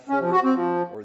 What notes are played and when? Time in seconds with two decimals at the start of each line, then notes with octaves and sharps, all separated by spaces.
0.09 C#4
0.21 F3
0.32 F#4
0.44 C4
0.55 F3